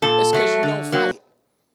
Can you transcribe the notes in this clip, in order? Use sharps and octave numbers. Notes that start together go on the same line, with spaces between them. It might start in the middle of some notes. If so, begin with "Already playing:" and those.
A#2 A4
F#3 A3
D3
F#3 A#3